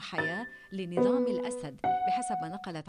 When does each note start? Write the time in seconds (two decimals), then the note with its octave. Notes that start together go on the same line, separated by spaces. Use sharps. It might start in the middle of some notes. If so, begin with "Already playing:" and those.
0.18 A6
0.97 B3
1.84 F#5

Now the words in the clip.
حياة لنظام الأسد بحسب ما نقلت